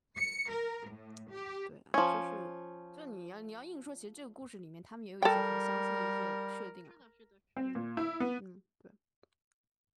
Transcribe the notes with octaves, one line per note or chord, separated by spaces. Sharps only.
C#7
A#4
A2
G4
F3 C#4
G3 A4 A#4 G5
C4
A#2
E4
B3